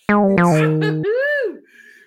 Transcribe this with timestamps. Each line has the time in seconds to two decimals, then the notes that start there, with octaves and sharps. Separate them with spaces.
0.09 G#3
0.23 G3
0.38 F3
0.52 D#3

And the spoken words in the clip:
Eso.